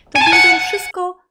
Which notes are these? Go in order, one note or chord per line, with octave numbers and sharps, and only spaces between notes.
G#5
A5
G#5
F#5